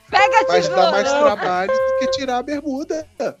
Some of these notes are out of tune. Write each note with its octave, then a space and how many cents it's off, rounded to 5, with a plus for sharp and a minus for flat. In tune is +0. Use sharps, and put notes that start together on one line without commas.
C5 +5
C5 +15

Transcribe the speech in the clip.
Pega a Mas dá mais tesoura. trabalho do que tirar a bermuda.